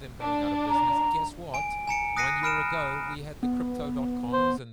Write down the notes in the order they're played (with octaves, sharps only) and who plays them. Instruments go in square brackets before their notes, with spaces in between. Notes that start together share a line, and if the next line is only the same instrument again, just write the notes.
[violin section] D4
[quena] A#5
[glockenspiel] G#5 D7
G#5 A#5 C#7 D7
D#6 F#6 A#6 C7 C#7 D#7
B5 F6 D7 E7
[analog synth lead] B3
[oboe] C5